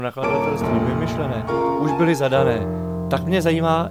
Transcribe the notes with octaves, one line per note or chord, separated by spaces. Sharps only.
D#1 A#4 C#5 A5 D6 D7
F1 A#1
C#3 F4 A#4 C#6
G#5 A5
F1 A#4